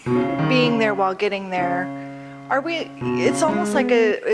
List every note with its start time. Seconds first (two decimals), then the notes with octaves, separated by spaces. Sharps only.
0.06 B2
0.15 C#3
0.29 C#3
0.39 D#3
0.63 C#3
1.58 C#3
3.01 B2
3.25 C#3
3.48 G#3
3.73 B3